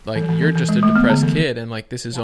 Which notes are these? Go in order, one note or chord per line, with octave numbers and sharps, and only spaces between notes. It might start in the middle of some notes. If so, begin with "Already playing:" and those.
E3
E3
E3
E3
G#3
A3
B3
D3
E3